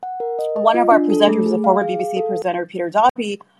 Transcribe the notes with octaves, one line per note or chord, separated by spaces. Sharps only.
F#5
A#4
D#5
D#5
F4
D4
A4
A3
G#4
F5
G#4
F5
A4